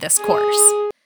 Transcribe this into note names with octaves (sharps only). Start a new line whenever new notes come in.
G#4